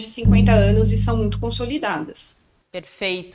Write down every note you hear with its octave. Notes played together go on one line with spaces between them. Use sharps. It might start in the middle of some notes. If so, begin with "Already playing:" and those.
G#1 G3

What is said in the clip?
de 50 anos e são muito consolidadas. Perfeito.